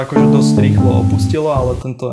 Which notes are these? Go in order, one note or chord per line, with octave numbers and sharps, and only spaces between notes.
D3 A3 D4
G#2
F#2 C4
E1 A#1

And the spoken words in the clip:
akože dosť rýchlo opustilo, ale tento